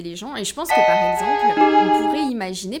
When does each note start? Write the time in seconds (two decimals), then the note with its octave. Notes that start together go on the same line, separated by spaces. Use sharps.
0.69 D#5 F#5 A5 B6
1.18 G#4
1.57 D#4 G4